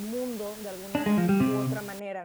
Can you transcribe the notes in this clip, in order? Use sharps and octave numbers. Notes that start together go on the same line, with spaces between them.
D4
G#3
F3
G3
C3